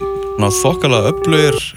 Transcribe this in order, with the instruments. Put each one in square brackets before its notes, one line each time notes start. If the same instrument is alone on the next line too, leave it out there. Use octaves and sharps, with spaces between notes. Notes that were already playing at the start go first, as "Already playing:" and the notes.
Already playing: [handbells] G4
F#4
G4
G4
A4